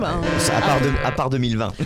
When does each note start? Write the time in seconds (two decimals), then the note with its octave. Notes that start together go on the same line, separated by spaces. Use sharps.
0.23 D3 D4 D#4 C5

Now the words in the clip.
ben, ça, à, part de- à part 2020.